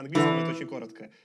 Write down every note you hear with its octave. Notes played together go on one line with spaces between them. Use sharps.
D3 E3